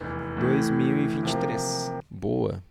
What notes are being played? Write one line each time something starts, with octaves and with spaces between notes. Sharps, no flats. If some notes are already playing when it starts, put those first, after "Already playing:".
Already playing: F1 E2 E3
A2 E3 A3
C3 F3 A#3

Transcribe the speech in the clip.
2023. Boa.